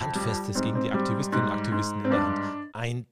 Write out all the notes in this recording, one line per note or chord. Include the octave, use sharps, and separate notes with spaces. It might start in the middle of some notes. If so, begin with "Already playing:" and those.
Already playing: F2
G3
G#2 C4
C4
G3
G#2
G#2
C4
G2 D4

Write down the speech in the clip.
Handfestes gegen die Aktivistinnen und Aktivisten in der Hand. Ein